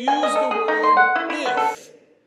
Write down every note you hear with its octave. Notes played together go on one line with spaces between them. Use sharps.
G#5
D#5
A4
G#4
D#4
C6
F#5
E4
E4
B3
A4